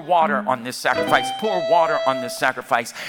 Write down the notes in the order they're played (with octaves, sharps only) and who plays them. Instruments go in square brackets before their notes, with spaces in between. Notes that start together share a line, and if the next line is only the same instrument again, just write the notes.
[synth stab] G#3
[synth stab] G#1 D#4 B4 [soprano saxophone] E5
[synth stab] C3 [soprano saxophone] G5
[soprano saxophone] E5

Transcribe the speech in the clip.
water on this sacrifice, pour water on this sacrifice.